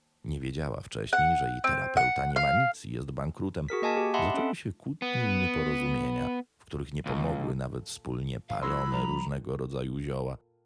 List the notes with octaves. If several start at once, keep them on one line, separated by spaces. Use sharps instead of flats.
F#5
C4
F#5
F5
F#4 G#4 A#4 B6
A#3 D#5 G#5 A5 B6
G4
D#5 E5 F#5 A5 B5 C6
C#4 A4
B3
C#2
F5
E3 F#3 B5 C6 E6
F3 G3 A#5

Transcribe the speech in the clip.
Nie wiedziała wcześniej, że jej terapeuta nie ma nic i jest bankrutem. Zaczęły się kłótnie i nieporozumienia, w których nie pomogły nawet wspólnie palone różnego rodzaju zioła.